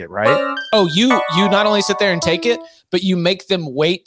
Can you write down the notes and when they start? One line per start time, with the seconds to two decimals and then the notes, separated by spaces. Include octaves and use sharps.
0.25 C#4 C5 D5 E6 F6 A#6
0.57 G6
1.10 D5 D#5 F#5 A5 B5 C#6
2.22 E4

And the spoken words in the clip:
it, right? Oh, you you not only sit there and take it, but you make them wait